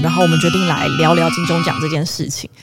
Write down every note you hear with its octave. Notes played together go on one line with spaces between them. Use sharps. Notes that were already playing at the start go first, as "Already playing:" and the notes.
Already playing: B3
D#6 D#7
F#6 F#7
F6 F7
B3 E6 E7
C4 E6 E7
C#4
C4
B3 D#6 D#7
D6 D7
C#6 C#7
C4 D6 D7
C#6 C#7